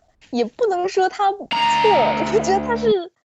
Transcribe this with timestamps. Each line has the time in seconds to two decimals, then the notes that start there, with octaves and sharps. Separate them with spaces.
1.53 D2 A#5